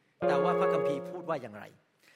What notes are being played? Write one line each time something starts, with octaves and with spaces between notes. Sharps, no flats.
F3 F4 G#4 A#4 C#5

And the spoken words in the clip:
แต่ว่าพระคัมภีร์พูดว่าอย่างไร